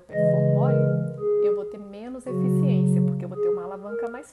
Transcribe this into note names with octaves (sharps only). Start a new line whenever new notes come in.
C#3 E3 G#3 D#5
A#4
G#4
C#3 F#3 F#4
G#4
A#4